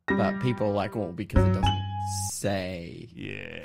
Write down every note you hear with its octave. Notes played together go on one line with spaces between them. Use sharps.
G3 A#6
G2 F#3
G2 G#5 F#7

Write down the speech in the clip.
But people are like, well, because it doesn't say Yeah.